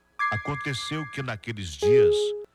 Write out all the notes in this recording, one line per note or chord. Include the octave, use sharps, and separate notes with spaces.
D6 G#6 C7
G#4